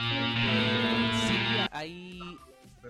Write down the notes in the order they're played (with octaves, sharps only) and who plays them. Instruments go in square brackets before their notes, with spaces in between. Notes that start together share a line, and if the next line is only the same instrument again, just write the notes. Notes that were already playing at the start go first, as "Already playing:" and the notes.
Already playing: [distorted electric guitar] A#2
[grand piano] C#4
A#3
[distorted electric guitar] A#2
[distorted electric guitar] A2 [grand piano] A3
[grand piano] A#3
A3
A#3
A3
A#3
A3
A3
[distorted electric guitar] A#2 [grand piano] G3